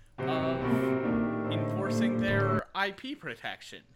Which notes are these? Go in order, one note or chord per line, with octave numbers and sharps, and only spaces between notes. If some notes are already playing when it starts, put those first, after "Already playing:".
C3 F#3 C4 G4 C5
C3 G3 C4 F#4 A#4
A#2 D#3 A3 D4 G4 A#4
A2 D3 A3 D#4 A4 C5
A#2 G3 D4 A4 C5
A2 D3 G3 A#3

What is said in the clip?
of enforcing their IP protection.